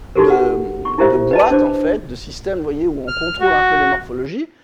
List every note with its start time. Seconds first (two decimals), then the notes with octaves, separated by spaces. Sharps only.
0.16 D#4 F#4 G4 A4 A#4
0.30 F#5
0.85 C#6
0.98 D#4 E4 G4 A#4 C5 E5
1.31 B4 D#5 A5
1.50 D4 C5 D6
3.08 F6
3.40 F#4